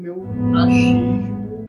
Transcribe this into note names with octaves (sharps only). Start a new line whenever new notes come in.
A1 F2 G#2 B3